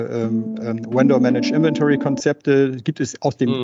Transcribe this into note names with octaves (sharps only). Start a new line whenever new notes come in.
A3
B3
A3
C#4
D4
D4
E4
D4
C#4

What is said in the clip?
ähm, Vendor-Managed Inventory-Konzepte gibt es aus dem mhm.